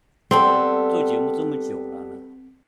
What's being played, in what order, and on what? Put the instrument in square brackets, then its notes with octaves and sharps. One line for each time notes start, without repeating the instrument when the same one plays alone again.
[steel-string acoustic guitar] G3 B3 A4 [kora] C4